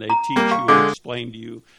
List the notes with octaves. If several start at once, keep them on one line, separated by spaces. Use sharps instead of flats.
A#5
G3 A#3
F5 C#6
D3 G#3 D6